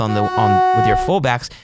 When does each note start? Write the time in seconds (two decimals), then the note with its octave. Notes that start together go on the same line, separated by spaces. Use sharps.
0.08 F#4
0.22 F#4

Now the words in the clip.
on the on with your fullbacks.